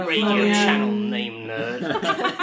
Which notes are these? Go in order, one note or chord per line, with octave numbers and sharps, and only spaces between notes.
G#3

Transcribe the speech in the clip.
the radio yeah. channel name nerd.